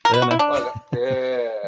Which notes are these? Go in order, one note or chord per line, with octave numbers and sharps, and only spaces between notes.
A#4
B4
F#4
E4
D4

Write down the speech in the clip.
É, né? Olha, é...